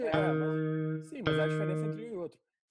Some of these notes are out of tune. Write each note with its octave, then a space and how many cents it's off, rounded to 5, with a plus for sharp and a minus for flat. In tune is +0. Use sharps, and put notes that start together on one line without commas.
D#3 +10
D#3 -5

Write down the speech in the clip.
É, mas, sim, mas é a diferença entre um e outro.